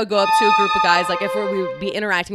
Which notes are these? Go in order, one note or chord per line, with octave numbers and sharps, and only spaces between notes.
A5 D#6
C5